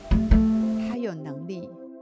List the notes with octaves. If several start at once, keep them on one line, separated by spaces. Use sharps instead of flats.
A3
A3